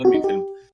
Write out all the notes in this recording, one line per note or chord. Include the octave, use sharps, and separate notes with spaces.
F#4
D#4
G4